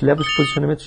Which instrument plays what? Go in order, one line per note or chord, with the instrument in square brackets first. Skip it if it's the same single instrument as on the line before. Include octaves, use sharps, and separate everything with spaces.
[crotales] D#6
G7
C#7
A6
F7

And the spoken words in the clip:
leva os posicionamentos